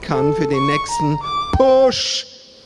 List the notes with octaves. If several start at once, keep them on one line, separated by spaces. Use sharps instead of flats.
A4
C#6
A#5
D6
G5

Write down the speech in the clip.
kann für den nächsten Push,